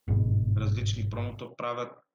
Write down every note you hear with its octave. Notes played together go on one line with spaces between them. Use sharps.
G1 G#2 B2